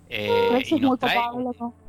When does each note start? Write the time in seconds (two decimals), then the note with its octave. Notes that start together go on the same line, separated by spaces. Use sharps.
0.28 A#4